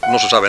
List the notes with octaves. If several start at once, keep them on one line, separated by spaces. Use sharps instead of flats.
F#5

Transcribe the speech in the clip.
no se sabe